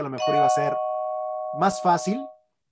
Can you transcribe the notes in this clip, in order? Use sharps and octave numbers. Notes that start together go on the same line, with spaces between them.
D#5 F#5 C#6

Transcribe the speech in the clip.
a lo mejor iba a ser más fácil